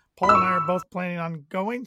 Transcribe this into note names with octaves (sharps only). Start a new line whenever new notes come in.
B5
E6
C#6